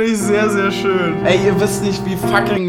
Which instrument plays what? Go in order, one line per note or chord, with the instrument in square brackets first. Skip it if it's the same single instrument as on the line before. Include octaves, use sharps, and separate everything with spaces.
[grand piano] A#2 F3 A#3 F4 [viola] G#3
[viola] G3
[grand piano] C2 A#2 G#3
[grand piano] C2 A#2 G3 A#3 F4 [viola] G#3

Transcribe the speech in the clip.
ich sehr, sehr schön. Ey, ihr wisst nicht, wie fucking